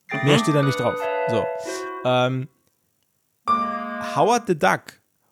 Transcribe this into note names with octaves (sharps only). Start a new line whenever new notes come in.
A3 G#4 G5 A6 A#6 C7
D4 D6
D4 B4 D#6 F#6 C#7
B4 C#5 E5 F5 A5
E4 F#4 C5
G#3 A#3 D6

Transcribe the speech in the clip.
Mehr steht da nicht drauf. So. Ähm, Howard the Duck